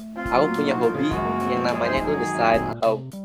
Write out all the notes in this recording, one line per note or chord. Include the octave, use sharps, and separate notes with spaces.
C4 F4
F#3
A#2
D#4 F#4
F3 F4
C#3 F4
F#2 F#4
A#3
C4
F3
F#2 G#4
G#4 C5
D#4
F#3 G#4
D#3
F#2
C4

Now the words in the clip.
aku punya hobi yang namanya itu desain atau